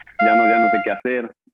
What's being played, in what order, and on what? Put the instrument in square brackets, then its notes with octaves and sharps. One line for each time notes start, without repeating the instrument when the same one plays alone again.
[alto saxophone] F5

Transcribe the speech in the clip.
ya no, ya no sé qué hacer.